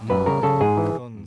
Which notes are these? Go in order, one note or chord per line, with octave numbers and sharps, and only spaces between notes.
F#2 B4
C#3 A#4
C#3 A4
G#2 G#4
E3